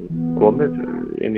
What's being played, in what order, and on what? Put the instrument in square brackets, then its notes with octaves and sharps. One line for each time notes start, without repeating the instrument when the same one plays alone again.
[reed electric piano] E3 [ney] B3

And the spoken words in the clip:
komið inn